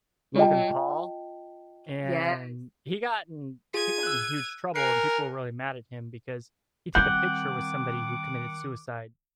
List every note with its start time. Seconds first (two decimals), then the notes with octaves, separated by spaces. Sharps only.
0.38 F4 D#5 G5 A5
3.74 F4 G#4 G#6 D#7
4.03 E6 F#6
4.76 A#4 G#5 F#6 C7 C#7
6.95 D#3 G3 C4 F#5 D6 G6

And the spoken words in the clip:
Logan Mhm. Paul, Yes. and he got in he got in huge trouble, and people were really mad at him because he took a picture with somebody who committed suicide.